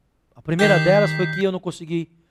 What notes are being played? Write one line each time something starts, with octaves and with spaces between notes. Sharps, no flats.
D#3 G4 G6 B6 C7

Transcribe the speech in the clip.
A primeira delas foi que eu não consegui